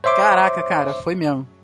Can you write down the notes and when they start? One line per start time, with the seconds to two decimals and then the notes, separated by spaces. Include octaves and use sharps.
0.04 C5 C#5 E5 C6 D6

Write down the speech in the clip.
Caraca, cara, foi mesmo.